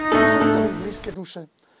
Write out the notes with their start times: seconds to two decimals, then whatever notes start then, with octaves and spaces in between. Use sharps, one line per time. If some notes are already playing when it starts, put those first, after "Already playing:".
Already playing: D#4
0.12 A2 A3 D4 A4
0.40 A2 A3 D4 A4